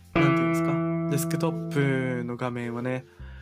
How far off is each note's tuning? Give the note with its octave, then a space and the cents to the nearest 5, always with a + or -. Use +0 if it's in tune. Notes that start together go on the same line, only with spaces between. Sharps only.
E3 +10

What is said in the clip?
う、なんていうんですか？デスクトップの画面はね、